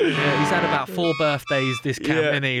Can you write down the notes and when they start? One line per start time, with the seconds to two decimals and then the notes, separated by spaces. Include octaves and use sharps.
0.12 G2 D3 F#3 A3 C#6 D#6
1.03 C#6 D#6
1.46 D6 E6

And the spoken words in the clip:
Yeah, he's had about four birthdays this camp, Yeah, hasn't he?